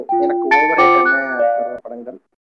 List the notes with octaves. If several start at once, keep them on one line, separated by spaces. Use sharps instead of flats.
F4 G5
A5 A6 C#7 D7
F4 C5 F#5 G5 D6 C#7
F#6
D5 F5